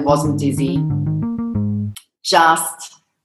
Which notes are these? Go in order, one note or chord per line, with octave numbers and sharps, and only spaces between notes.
D#3
G#2 D3
D#3
F3
D#3
G#2 D3
D#3
A#3
A#3
G#2 G#3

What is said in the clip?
wasn't dizzy just